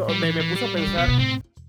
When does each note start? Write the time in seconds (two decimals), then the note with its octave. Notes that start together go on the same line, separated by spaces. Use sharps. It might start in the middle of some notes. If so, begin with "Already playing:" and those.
Already playing: A2
0.09 G3
0.25 E3
0.40 E3
0.56 G3
0.76 G3
0.87 D3
0.97 C3 B3
1.08 B2
1.18 A2 C4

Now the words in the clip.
me, puse a pensar,